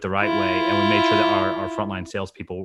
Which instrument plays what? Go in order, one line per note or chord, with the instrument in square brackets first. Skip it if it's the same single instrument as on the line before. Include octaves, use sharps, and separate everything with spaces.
[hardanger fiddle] E4 F4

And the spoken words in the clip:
the right way and we made sure that our, our frontline salespeople